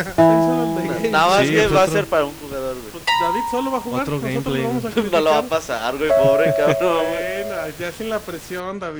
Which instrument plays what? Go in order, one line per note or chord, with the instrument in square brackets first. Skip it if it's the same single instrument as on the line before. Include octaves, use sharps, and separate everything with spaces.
[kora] E3 E4
[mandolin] A#5 B5
[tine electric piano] C#5 E5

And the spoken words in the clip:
seis horas de game. Nada más Sí, que va a ser para un jugador, güey. Pues David solo va a jugar. Otro Nosotros gameplay, lo vamos a No lo va a pasar, güey, pobre cabrón, güey. Bueno, ya sin la presión, David.